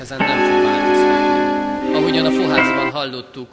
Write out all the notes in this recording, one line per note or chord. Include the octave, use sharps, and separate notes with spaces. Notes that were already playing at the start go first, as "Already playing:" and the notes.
G#3 C4 D4 F#4 A4 G#5
C4 D#4 G4
E4 C5 F5